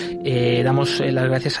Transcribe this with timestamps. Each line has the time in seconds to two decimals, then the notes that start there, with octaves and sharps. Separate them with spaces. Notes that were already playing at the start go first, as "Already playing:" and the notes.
Already playing: F#1 F2 F3 F4
0.29 D2 D3 F3 G#3
0.85 B1 B2 G#3